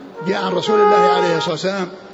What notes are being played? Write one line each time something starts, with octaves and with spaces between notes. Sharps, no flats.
A#4
G#4
A#4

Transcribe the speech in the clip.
جاء عن رسول الله عليه الصلاة والسلام